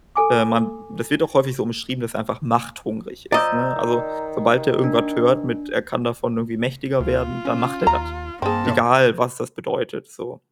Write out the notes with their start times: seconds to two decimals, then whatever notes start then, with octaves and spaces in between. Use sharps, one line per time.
0.16 A4 G#5 D6
3.32 F3 D5 D#5 A#5 E6 G6
3.76 D#3
4.84 D4
7.00 D2 F4
7.45 C#4
7.87 D#2 A#5
8.42 G2 A#3 C4 G#4 A5